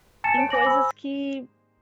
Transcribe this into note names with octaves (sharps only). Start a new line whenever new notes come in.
G#5 A5 A6 C#7 E7
C#5 D7
G#5 D6 A#6 F#7
C5 G#5 B5 E6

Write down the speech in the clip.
em coisas que